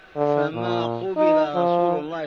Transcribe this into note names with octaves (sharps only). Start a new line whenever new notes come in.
D3
A#2
D#4
F3